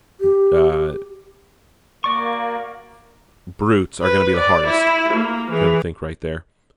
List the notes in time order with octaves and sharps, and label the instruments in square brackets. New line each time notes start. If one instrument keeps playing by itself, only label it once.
[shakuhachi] G4
[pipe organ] A#3 [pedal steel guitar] F#4 D5 C#6
[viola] B4
D5
E4
A#3
E3 G#4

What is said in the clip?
uh, brutes are going to be the hardest. Couldn't think right there.